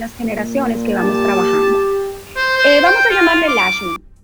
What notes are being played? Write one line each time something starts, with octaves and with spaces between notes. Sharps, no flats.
A#2
G4 A5
C5
C5
G5
F4
D6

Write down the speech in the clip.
las generaciones que vamos trabajando. Eh, vamos a llamarle Lashmi.